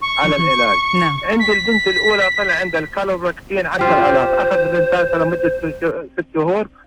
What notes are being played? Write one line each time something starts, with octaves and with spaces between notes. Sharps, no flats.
C#6
B6
F4 G4 C5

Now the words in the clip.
على. العلاج نعم. عندي البنت الأولى طلع عندها الكالوبراكتين 10000 أخذ بنتاتها لمدة ست شهور.